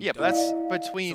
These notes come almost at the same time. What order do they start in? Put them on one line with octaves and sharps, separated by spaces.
E4 D#5 D5 F5